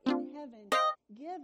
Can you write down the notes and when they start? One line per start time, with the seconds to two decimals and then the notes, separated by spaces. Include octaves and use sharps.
0.06 C4 D4 F4
0.72 C5 D#5 F5 G5